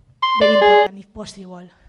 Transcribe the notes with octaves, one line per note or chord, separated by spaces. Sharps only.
C6
D5
G#4